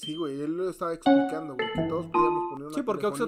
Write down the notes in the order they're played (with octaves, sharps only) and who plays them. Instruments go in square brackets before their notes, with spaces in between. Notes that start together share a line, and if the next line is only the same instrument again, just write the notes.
[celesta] G7
[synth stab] C#4 F#5
[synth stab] A4 [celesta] C7 F#7
[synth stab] G1 E3
[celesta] F4 A5 C6 [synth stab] D#6